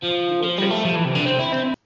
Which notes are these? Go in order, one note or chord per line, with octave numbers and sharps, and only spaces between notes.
F3
F3
G3
A3
F3
E3
C3
D3
C4
E4
C4